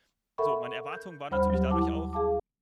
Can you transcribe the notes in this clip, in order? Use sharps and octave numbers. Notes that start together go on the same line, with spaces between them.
A4 A#4 E5 F#5 B5 C#6
G6
D#2 G3 C5 F#5 B5 F6
F#3 G4
E4 F#5 A5 D6
G#4 F5 A5 D6